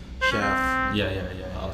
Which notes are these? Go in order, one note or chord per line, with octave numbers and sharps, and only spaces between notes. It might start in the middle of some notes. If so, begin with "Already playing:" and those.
C5
C#4
C4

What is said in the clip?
chef Iya, iya, iya, Kalau iya.